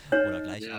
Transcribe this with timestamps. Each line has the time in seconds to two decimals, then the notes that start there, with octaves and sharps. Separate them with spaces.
0.12 D#4 C#5